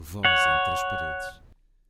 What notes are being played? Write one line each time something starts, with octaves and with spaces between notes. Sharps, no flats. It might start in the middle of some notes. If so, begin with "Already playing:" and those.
C#5 F#5